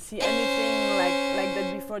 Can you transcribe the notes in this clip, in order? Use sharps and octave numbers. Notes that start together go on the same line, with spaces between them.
C#4 C5